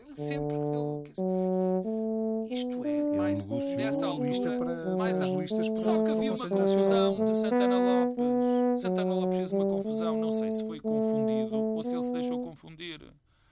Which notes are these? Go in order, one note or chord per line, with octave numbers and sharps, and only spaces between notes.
D3
F#3
A3
B3
D4
C#4
B3
F#3
A3
A3
G3
A3
B3
B3
F#3
G3
A3
A3
A3
B3